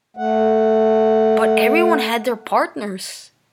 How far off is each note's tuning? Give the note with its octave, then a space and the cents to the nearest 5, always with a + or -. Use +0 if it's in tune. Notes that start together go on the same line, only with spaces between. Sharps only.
A3 +0 F#5 +0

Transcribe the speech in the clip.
But everyone had their partners.